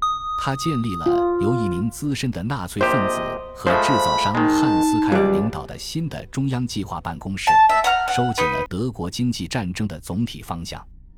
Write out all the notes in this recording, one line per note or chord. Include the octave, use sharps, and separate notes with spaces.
D#6
F4
A#1 C3 G4 C5 D#5
F3 G#3 A3 C5 B5
D#3 G#3 D#4 A5
C#2 F#3 G3 D5
A5
E5
F#5 A#5 F6
F#5
D#4 B4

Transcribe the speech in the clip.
他建立了由一名资深的纳粹分子和制造商汉斯凯尔领导的新的中央计划办公室，收紧了德国经济战争的总体方向。